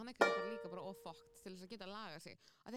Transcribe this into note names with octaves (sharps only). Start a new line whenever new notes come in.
A#4 D5